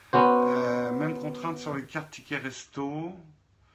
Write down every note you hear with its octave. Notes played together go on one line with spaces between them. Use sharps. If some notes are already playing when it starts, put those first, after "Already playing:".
B3 C#4 F#4 C5